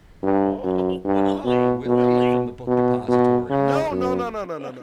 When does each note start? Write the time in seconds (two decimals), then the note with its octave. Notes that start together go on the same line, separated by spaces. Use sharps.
0.23 G2
0.64 F#2
1.04 G2
1.45 B2
1.86 B2
2.67 B2
3.08 B2
3.50 C#3
3.90 F#2